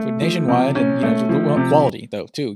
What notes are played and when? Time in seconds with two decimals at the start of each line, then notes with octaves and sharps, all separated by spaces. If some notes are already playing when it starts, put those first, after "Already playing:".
Already playing: A3
0.21 F3
0.48 C3
0.75 C#4
1.03 A3
1.29 F3
1.57 C3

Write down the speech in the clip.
Nationwide, and you know, quality though too.